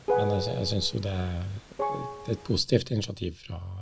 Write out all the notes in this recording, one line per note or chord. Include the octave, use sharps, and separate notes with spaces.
G#4 B4 F#5 B5
G#4 C#5 G#5 C#6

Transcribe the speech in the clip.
Men jeg, jeg syns jo det, det, er et positivt initiativ fra,